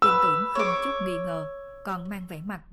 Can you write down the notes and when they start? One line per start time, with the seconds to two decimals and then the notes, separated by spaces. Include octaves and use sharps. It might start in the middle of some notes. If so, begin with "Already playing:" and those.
0.02 B4 E6
0.55 C#5 D6